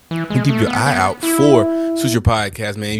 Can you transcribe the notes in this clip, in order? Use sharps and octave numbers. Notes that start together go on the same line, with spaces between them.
E3
G#3
A3
B3
B3
E4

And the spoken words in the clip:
keep your eye out for Swisher Podcast, man.